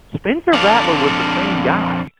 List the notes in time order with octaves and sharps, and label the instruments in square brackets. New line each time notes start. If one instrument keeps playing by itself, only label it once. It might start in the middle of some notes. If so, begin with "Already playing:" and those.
[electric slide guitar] F2 D4 A4 F5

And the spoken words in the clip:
Spencer Rattler was the same guy.